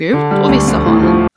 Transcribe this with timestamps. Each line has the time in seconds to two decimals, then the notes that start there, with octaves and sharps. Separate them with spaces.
0.13 D3
0.31 G3
0.49 D2
0.68 D2
0.86 A2
1.03 F3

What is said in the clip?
ut och vissa har han